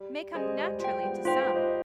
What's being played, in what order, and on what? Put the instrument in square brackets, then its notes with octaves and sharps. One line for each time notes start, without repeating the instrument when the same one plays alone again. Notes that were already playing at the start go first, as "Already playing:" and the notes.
Already playing: [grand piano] G3
[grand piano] G3 [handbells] G#4 C5 D#5 G#5
[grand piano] G#3
G3
[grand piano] G#3 [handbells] F4 C5 G5
[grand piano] G3 B3
[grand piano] D#4 G4 [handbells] F4 C5 G5
[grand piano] G4 B4
C5 D#5